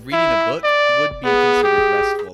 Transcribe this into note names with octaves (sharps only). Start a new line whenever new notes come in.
E4
D5
B3 G#4
G4